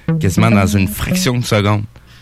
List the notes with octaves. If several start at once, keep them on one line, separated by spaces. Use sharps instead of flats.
E3
D#3
E3
F3
G#3
F#3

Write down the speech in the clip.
quasiment dans une fraction de seconde.